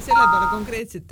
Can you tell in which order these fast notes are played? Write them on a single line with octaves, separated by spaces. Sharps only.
A#5 F6 D#6